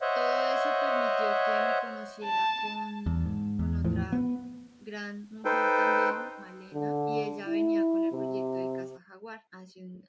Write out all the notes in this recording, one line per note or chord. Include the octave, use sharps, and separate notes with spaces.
C5 C#5 D#5 E5 F#5
A5
E2
G#2
E2
E2 A2 F3
B3
D#4 A4 B4 C5 G5
D3
E4
C3